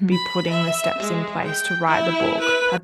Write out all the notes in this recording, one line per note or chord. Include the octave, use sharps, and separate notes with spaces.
B5
E5
G#3
G5
E4
B4